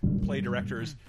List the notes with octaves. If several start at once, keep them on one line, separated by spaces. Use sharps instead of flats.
F#2 A#2 D3 G3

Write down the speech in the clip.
play directors.